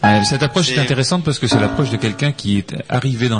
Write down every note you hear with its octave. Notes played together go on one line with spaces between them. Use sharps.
G#5
A1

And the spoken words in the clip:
Ouais, cette approche est intéressante parce que c'est l'approche de quelqu'un qui est arrivé dans